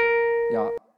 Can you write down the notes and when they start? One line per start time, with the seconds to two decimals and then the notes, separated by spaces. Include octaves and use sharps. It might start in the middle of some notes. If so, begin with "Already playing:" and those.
Already playing: A#4